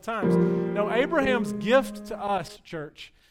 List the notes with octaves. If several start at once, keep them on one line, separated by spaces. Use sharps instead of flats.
F3 G3 A#3
G#3